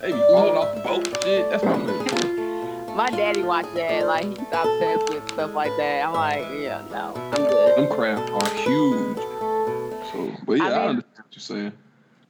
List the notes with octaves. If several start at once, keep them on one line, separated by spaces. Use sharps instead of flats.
E5
G#2 D5
F3 G#3
G#2 E5
E5
F3 G#3
B2 D5
A3
B2 C5
B4
A3 B4
G#4
B2 F4
A3
B2
A3
A2 F4
F3 A3
A2 G#4
E5
F3 A3 D5
C5
B2
A3
B4
B2 A4
A3
A2
G#3
A2 B4
G#3
G#2 E5
E3 G#3
G#2
E3 G#3
B2 E5
D5
A3
D5
B2 C5
A3
B2 A4
G#3 G#4
A4
B2 B4
G#3
B2 A4
A3
B2
A3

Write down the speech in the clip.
They be falling off the boat. Shit, that's my favorite part. My daddy watched that. Like he's obsessed with stuff like that. I'm like, yeah, no, I'm good. Them crabs are huge. So, but yeah, I, I understand what you're saying.